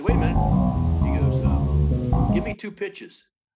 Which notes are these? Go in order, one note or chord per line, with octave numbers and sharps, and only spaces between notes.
A1
G1
B1
E2
C#2
C3
C#2
D2
B2
A1
G#3